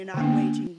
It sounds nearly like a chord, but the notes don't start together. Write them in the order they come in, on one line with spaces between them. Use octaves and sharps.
D3 A#3 D4 B3